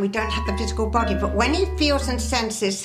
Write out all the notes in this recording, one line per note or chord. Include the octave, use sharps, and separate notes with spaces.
D2 B5 C#6 A#6
F#4 G5
C4 D#5
F#4 A4 F#5
A3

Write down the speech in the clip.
we don't have the physical body. But when he feels and senses